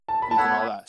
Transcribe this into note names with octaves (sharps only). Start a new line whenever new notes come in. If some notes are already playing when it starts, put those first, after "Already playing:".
A5
B5
A5
B3 A4 C#5 F#5 B5